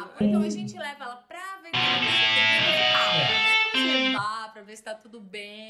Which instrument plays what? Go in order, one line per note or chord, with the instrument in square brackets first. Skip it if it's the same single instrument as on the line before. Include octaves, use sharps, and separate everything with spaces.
[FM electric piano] G#3
[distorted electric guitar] B2 F3
E4 A4
B1 D#4
D#5 F#5
A4
C4